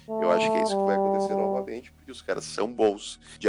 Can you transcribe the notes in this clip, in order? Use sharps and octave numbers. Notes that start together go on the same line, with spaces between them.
A3
G3
G3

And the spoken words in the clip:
Eu acho que é isso que vai acontecer novamente, porque os caras são bons de